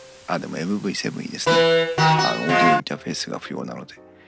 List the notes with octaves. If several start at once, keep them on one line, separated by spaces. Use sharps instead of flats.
E3 B4
D#3 F#4
F#4
F3 G#3